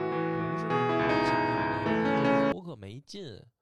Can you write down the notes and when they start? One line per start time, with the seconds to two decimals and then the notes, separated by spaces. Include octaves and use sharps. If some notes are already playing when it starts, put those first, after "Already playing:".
Already playing: A2 E3 F#4
0.12 E3
0.40 E3
0.70 B2 G#4
0.89 E4
0.99 C#2
1.09 D#4
1.27 C#2
1.57 C#2
1.85 E3 A3
2.05 C#4
2.14 C#3
2.25 C#4